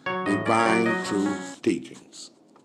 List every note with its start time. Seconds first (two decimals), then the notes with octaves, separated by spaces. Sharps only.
0.06 F#3 C#5
0.26 A2 D#5
0.46 C#4 D5
0.59 C#5
0.66 F#3 D5
0.86 F#3 D#5
1.06 F#3
1.26 C#4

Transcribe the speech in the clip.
divine true teachings.